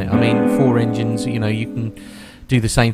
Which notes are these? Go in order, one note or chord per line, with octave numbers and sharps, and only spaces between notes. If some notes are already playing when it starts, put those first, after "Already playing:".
G#3 B3 C4 D4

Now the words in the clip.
it? Mm. I mean, four engines, you know, you can do the same